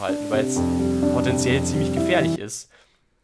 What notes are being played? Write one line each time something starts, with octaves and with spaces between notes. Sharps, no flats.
D4
C3
F2
G3
D4
C3
F2
G3
E4
E3